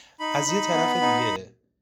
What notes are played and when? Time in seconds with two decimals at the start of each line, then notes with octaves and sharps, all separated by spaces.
0.19 D#4 B5
0.47 D#4
0.73 B3
1.01 D#4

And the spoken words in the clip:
از یه طرف دیگه